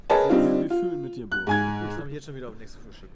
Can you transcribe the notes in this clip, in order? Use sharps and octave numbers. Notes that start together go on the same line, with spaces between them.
G#4 A#4 B4 C#5 D#5 A5
G3 C4 D4 D#4 F4
F4
F#6
G#2 G#5 G#6